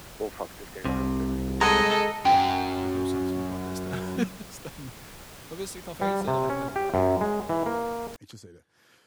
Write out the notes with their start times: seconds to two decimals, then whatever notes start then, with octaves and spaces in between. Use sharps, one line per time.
0.85 C2 C3
1.61 G#3 G#4 A4 D#5 F#5 A#5
2.25 F#2 G5
6.01 G3
6.28 C3
6.50 C#4
6.76 G4
6.94 F#2
7.21 G#3
7.49 E3
7.66 A#3